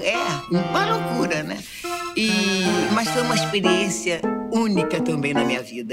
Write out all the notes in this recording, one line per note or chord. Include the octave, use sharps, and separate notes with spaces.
F4 C#6 E6
E3 F3 C4 G4
F4 E6
F#3 G#6
A2 F3 G#3 G5 G6
D#3 E5 G5
A3 E4 F4 C#5 E5 G#5
G#3 B3 A4 A5
D#4 A4 A#4
B3
A#3 F4 D5 F#5 G#5 B5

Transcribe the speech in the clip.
É, uma loucura, né? E, mas foi uma experiência única também na minha vida.